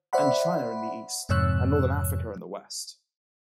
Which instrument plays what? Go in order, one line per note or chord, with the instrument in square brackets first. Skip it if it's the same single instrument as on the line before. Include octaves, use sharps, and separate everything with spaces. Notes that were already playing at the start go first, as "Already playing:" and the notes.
[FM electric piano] C5 D5 E5 F#5 B5
F2 G#2 C3 C#5 E6 F#6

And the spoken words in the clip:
and China in the east, and northern Africa in the west.